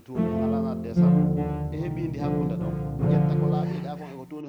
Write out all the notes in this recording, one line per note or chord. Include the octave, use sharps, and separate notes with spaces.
F2 C3 F3 A3
D#2 D3 F3
D3
C2 A#2 D#3
D3 F3
C2 A#2 D3 F3
D3 F3